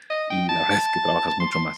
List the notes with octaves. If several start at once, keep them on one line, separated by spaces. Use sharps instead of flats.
D#5
G5
A5
A5
C6
C6